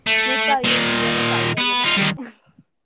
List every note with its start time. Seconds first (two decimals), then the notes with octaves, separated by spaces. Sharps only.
0.07 A3
0.64 A#2 D#3
1.58 B3 B4
1.85 D#4 F4
1.97 G2 D#3